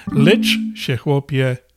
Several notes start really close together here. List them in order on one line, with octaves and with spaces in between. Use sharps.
G3 D4 A3 C#4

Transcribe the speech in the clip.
Lecz się chłopie